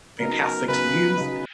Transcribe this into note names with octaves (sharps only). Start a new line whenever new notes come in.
C#3 F#3 B3 D#4 A#4
C#3 F#3 B3 D#4 B4
C#3 F#3 B3 D#4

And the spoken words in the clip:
fantastic to use.